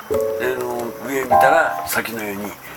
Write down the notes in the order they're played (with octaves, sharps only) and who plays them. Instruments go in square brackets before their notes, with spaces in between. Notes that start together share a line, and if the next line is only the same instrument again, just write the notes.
[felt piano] A4 C5 C#5
D#5 F5 G5 G#5 B5 C6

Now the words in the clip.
あの上見たら先のように